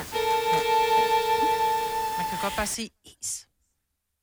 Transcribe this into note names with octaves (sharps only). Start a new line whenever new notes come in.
A4 A#4 A5